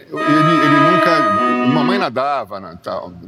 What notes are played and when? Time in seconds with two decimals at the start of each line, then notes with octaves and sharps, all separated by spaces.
0.16 D#4 E4 D#5
1.35 B3 F#4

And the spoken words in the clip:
ele, ele nunca. Mamãe nadava, né, tal.